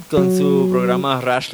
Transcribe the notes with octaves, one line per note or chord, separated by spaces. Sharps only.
F#3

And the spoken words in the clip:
con su programa Rush